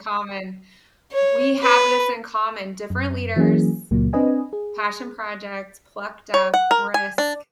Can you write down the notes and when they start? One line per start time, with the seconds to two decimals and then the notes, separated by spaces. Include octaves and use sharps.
1.12 C#5
1.62 B4
2.90 F#2
3.36 E3 F#3 A#3 C#4 G#4
3.91 C#2 A#2 F#3 A#3
4.13 C4 D4 B4 D#5 G#5
4.53 G#4
6.34 C#5
6.54 F#5
6.71 A#4
6.94 G#5
7.18 D4